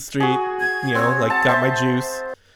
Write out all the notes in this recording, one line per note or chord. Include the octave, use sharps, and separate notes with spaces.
F#4 G#4
G#6
C4 C#5
F#5 A5
C5 E5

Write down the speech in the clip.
street, you know, like got my juice,